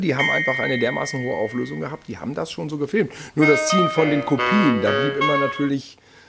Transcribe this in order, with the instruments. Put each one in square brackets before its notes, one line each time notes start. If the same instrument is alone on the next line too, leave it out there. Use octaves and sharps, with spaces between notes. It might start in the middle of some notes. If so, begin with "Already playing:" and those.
[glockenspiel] A#6 C7 C#7 G7
[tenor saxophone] D#4
D#5
A#2
B2
C#3
C#5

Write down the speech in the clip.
Die haben einfach eine dermaßen hohe Auflösung gehabt. Die haben das schon so gefilmt. Nur das Ziehen von den Kopien, da blieb immer natürlich